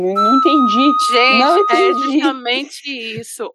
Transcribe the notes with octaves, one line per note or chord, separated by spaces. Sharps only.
E6
D#6